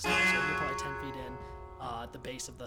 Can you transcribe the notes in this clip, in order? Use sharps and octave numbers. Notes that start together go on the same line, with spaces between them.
F#3 F4 G#4